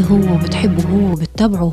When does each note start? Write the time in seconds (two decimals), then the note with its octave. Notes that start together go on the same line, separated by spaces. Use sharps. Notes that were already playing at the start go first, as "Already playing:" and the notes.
Already playing: F2 D#3 F#3
0.15 D#5